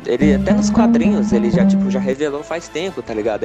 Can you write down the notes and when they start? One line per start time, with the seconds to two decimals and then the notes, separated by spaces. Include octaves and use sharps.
0.21 C#2 C#3 G3
0.50 G#3
0.77 A#3
1.05 G#3
1.32 G#3
1.53 F3
1.60 G3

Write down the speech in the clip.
Ele, até nos quadrinhos, ele já, tipo, já revelou faz tempo, tá ligado?